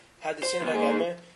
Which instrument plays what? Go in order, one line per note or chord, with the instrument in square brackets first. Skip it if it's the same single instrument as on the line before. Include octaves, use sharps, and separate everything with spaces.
[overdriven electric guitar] C5
D2 B3
[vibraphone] A#3 C5 C6 [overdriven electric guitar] D#4 G#4